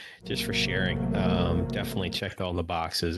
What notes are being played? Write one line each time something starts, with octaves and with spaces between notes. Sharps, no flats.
A1 C3 F#3 A3 A#3